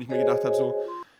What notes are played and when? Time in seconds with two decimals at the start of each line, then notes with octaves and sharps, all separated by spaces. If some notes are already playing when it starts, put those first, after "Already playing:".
0.09 F#4 G#4 C5 C#5 D#5 G#5
0.84 F4 C6